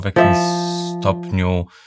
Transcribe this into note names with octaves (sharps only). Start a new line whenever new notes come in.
F3 E5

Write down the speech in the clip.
w jakimś stopniu